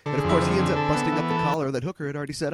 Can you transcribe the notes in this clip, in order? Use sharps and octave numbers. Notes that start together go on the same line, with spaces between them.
D3 A4
G#4
F2
E4
D3 C4
D3
A4
B3
E3
A4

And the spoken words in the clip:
But of course, he ends up busting up the collar that Hooker had already set